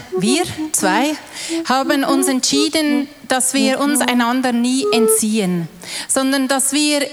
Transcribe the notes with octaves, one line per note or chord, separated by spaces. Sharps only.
F#4
F#4
E4
D#4
D#4
E4
E4
E4
F#4
G#4
B3
A3
A3
B3
G#4
A4